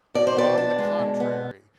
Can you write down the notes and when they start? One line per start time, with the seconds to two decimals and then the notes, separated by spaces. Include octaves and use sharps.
0.14 B2 D5
0.27 C5
0.37 B3 D5
0.58 D4
0.78 G#3
0.99 B2
1.20 B3